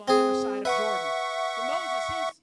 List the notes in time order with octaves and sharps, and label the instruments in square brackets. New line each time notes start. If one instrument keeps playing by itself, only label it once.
[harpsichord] C4 G#4
[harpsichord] B4 [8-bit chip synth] E5 F#5 C#6